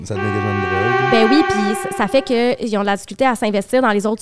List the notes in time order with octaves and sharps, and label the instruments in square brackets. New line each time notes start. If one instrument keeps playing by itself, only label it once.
[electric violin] F#4 G4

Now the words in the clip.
ça devient quasiment une drogue. Ben oui, puis ça fait qu'ils ont de la difficulté à s'investir dans les autres